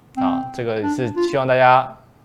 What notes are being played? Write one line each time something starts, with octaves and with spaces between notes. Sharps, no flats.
C4
D4
F4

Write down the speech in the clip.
啊，这个是希望大家